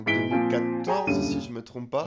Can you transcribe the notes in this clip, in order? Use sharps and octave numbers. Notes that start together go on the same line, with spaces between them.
G#2 E3 B6 D7 G7
A#2 F3 C4 F4 G#5
G#4 G5 G#5 A#5
D#1 C#2 F#2 D3 G3 D#7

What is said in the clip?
2014, si je me trompe pas.